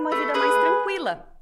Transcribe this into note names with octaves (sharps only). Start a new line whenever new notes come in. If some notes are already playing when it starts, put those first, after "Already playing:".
Already playing: B4
A3
G#4 B4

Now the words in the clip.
uma vida mais tranquila.